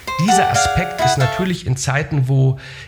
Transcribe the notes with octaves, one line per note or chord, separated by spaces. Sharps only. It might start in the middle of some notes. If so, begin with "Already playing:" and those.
C5
G4 A4 F#5
G#4 D5 F5 F#5
E4 G#4 F#5
A4 C#5 E5 F5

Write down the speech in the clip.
Dieser Aspekt ist natürlich in Zeiten, wo